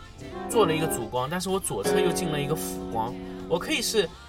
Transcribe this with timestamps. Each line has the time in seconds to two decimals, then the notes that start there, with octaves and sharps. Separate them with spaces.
0.16 G2 C3
0.32 G3 C4 F4 F#4
0.51 G2 C#4 E4 A#4
0.78 G3 G#3 C#4 F4 G5
1.84 E3 F#3 C#4 G#4 D5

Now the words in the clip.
做了一个主光，但是我左侧又进了一个辅光，我可以是